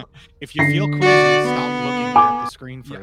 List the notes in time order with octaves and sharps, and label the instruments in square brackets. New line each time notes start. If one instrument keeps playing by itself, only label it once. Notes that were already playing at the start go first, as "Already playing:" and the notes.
[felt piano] D3 A#6 C7
[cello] F#4 D5
B3
[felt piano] G#5 D6